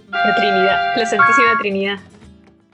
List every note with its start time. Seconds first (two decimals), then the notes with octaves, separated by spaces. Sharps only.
0.13 G4 F5 F6
1.19 C#6 F6 G#6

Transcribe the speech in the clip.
La Trinidad, la Santísima Trinidad.